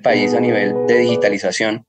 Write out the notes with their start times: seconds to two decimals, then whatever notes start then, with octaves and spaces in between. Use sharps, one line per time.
0.08 B2 B3 D#4 G#4
0.21 B4
0.32 G#4
0.76 B4
0.84 G#4
0.94 B4
1.09 D5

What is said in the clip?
país a nivel de digitalización.